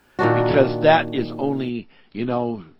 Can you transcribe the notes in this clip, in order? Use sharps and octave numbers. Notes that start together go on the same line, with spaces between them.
A#2 D#3 D4 F#4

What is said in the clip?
because that is only, you know,